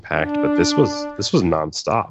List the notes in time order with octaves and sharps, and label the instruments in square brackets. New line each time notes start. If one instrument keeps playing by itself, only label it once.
[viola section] D4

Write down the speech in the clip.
packed. But this was this was nonstop.